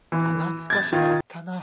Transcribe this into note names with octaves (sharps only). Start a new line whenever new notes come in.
E3
G#6 A6
D#3 F4